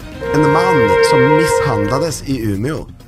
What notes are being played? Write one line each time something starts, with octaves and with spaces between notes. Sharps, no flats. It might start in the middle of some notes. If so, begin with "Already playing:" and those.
A#4 C5